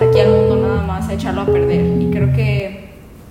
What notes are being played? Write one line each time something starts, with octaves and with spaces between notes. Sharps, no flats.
B2 A4
B4
G#3 A4
B3
E3
A3
C4
C3 G#4
F3
B3
C3